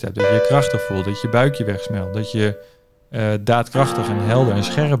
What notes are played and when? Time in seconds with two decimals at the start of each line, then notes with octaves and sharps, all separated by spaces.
0.20 B4 D5
3.75 F2 A#2 A#5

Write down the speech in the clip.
hebt, dat je je krachtig voelt, dat je buikje wegsmelt, dat je uh, daadkrachtig en helder en scherp